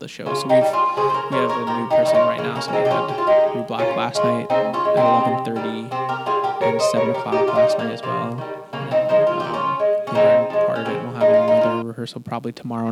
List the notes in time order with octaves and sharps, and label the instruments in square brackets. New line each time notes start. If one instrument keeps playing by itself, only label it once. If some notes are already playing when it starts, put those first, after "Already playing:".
[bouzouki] C#3 C#4 F4
D#4 G4
G3
F4 G#4
C#3 G#4 C5
C5
A#4 C#5
F3 G#3 A#4 C#5
A#4 C#5
C3 G4 A#4
D#4 G4
D#3 G3 D#4
C#4 F4
C#3 A#3
A#3 C#4
C#4
G#3 C4 D#4
G4
C#4 F4
C#3 G4
F4
D#4 G4
G#3
A#2 C#4 F4
G#3 C#4 F4
C#3 C4 D#4
C#4 F4
G#3
C4 D#4
C3
D#3 G3
C3 C4
G4 A#4
G3 F4 G#4
G4 A#4
C#3 A#4 C#5
C5 D#5
G3 A#4 C#5
G4 A#4
A#2 D#4 G4
F4
D#4 G4
G3
A#3
C3 A#3
D#3 G3
C#3 A#3 C#4
C4 D#4
F3 G#3 C4 D#4
F4
A#2 G4
C#4 F4
G#3
C#4
C#3 C4 D#4
F3 G#3
C#4
C#3 C4
F3 G#3 D#4
F4
D#4
A#2
F4